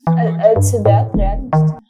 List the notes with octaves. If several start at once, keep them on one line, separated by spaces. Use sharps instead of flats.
E3
G2
A2
E1
D#3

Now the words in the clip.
От, а, от себя, от реальности.